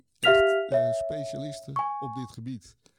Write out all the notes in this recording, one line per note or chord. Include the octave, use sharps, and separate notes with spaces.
G4 E5 F5 F6 B6 F7
C#5 E5
G#5 C#6